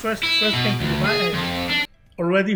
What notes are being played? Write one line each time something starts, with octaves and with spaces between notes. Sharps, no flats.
E4
B2
D2
G#4
F2
D4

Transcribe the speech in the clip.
first first came to Dubai, I had already